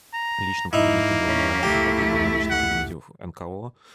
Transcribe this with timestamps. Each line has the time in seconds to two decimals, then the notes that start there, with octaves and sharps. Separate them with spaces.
0.14 A#5
0.73 G#2 A#3 D#4 E4
1.26 E2 C#4
1.63 F1 C#2 A3 E4 G4
2.50 F#5